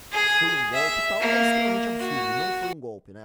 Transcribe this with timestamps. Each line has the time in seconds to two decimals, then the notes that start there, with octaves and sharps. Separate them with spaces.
0.12 G#4
0.73 E5
1.20 A#3
1.99 F#4